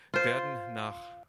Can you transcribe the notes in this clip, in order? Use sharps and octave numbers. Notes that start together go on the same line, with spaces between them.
F4 C5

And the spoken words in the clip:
werden nach